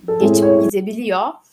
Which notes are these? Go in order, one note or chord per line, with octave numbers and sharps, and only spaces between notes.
A4
A2 G#3 C4 E4 G#4
C#5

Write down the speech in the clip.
geçip gidebiliyor